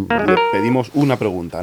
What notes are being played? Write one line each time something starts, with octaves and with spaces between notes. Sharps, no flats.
A#3
G#3
F#3
A#4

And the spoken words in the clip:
Le pedimos una pregunta.